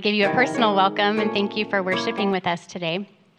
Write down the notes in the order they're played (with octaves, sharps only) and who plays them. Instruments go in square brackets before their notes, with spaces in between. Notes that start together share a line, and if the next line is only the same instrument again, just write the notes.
[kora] C3 D#3 E4
A#4
G#3 C#5
A#2 A3 C#4
A#3 E4 C#5
G3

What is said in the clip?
give you a personal welcome and thank you for worshiping with us today.